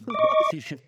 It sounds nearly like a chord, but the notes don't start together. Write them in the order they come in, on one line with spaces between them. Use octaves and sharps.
D6 D#5 C#6